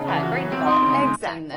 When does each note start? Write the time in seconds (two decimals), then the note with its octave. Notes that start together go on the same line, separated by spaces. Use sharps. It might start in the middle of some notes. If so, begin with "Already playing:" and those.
Already playing: C#3 A5
0.08 E3
0.23 F#4
0.37 F#3
0.52 C4
0.67 D#4 C6 D#6
0.81 C#3
0.97 G#3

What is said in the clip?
Yeah, and brain development. and- Exactly.